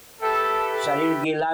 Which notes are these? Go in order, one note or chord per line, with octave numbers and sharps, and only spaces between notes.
G4 A4 B4 E5 G5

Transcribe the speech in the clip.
शरीर गीला